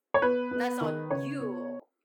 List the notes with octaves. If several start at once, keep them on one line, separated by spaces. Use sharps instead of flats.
C#5
B3 B4
B3
D#3
C#3 C#5
B3